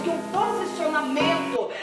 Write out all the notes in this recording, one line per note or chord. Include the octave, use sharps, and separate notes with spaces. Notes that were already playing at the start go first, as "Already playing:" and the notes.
Already playing: C3 F3 G#3
G#4
C#3 F#3 B4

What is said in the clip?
que um posicionamento